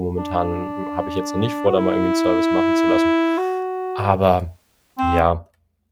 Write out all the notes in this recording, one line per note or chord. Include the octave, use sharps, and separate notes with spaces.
D4
F#4
E4
F#4
C4